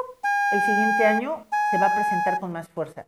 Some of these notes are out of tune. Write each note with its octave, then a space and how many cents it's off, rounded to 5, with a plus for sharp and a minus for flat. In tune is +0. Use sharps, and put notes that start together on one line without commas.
G#5 -40
G#5 +10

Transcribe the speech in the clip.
el siguiente año se va a presentar con más fuerza.